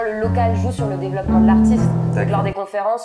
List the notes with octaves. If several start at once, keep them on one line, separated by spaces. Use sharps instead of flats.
F#2
C#3
D1 A3
B1 B2 E3 F3